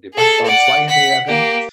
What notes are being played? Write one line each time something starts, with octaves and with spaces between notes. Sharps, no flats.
G#4 A4
D5 F#5
F#5 B6
A#3 G4